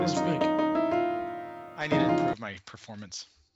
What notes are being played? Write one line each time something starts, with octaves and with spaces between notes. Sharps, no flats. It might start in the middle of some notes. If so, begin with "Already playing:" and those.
Already playing: F#2 D#3 F4
D#4
D#4
D#4
E4
F4
F2 C#3 E3 D#4
F4